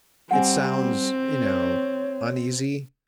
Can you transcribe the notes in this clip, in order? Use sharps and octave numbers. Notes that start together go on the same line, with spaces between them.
G3 C4 F#5 G#5
C#5